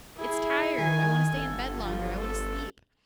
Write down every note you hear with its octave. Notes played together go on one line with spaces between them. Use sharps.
E4 G#4
D#3 G#5
G1 A4
F3
A4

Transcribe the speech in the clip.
It's tired. I want to stay in bed longer. I want to sleep.